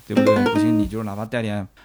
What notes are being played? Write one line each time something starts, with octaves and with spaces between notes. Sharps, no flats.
C4
C5
B3
A#4
D#4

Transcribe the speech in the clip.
对不对？不行，你就是哪怕带点